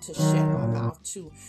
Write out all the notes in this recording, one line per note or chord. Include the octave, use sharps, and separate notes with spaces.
D#3 F#3
A#2